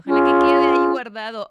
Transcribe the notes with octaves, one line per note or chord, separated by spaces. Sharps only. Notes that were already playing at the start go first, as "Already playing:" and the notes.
C#4 F4 G#4